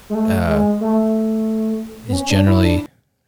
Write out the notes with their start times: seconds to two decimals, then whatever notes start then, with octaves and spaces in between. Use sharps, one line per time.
0.10 G#3
0.15 A3
0.47 G#3
0.81 A3
2.08 B3
2.13 C#4
2.30 D4
2.47 E4
2.63 D4